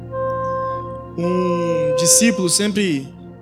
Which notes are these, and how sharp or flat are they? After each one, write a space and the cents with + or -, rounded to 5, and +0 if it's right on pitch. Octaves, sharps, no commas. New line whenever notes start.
C5 +10
C5 -30